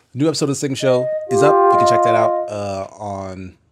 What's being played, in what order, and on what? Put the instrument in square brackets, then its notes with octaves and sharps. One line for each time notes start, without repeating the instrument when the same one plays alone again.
[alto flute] D#5
[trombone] F4 [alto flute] G4
[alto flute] D#5